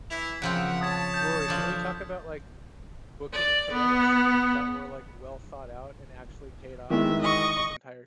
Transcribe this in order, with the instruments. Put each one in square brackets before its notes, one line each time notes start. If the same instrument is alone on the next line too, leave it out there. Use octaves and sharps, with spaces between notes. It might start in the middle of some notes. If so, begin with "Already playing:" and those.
[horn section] E3 E4 [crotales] B6 F7
[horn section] F#2 F#5 [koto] C#3 F3 C4
[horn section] C#5 A5 [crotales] D#6 G#6
[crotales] G6
[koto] D3 F3
[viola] D5
B3
[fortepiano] D#3 E3 G#3 [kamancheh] E5
[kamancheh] D#5 C#6